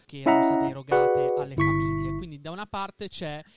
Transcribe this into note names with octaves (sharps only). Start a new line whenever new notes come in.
C#4 E4 D#5 E5 F#5 A#5
F#4 G#4 B4 D5 F#5
G1 E4 C#6 B6